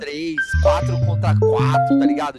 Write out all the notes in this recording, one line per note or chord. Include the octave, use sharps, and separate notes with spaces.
G6
D#2
D5
B2
G#2
G#2
A4
C3
F5
C#4
D4